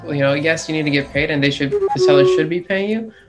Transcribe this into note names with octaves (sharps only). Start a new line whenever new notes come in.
G#4
G4
G#5
F#4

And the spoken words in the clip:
You know, yes, you need to get paid, and they should the seller should be paying you,